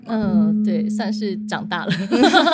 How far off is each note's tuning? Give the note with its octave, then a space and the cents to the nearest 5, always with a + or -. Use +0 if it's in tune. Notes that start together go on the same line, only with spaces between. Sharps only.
G#3 +35